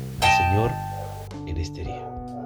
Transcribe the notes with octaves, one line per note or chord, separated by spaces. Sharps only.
D#5 G5 A5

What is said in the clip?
al Señor en este día.